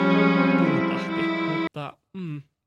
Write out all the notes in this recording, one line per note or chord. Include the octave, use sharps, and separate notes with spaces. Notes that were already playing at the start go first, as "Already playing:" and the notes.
Already playing: F3 G3 C#4
G#3
C4
E4
E4